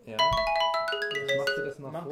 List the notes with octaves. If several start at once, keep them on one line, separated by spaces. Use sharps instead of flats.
E5 B5
E5 C#6
G#5
E5 B5
E5 E6
G#4 F#6
G#6
G#4 B6
C#5 B6
G#4 F#6